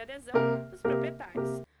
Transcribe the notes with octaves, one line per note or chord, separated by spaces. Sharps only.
C3 A#3 G4 A#4
C3 A#3 G4 A#4
C3 A#3 G4 A#4